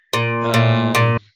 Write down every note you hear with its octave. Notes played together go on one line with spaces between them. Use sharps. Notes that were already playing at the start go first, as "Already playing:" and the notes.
A#2
A#2
A#2